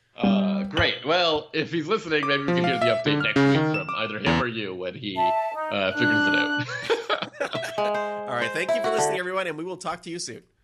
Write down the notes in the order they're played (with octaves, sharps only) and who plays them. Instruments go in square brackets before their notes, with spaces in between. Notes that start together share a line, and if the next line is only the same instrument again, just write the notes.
[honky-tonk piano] G3
F#7
[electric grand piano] D6
F3
F5
E5
D3
F6
C#3
D#3
E7
D6
E2
[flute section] E5 A5
D#4
[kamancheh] D4 F#6
[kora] E5
G#3
C5
C5
E4
F#4
D3